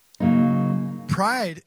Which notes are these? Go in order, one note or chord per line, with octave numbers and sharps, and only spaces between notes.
C#3 F#3 A#3 D#4